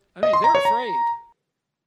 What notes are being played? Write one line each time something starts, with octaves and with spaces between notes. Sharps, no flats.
D#5
C6
A#5
C#5
A#5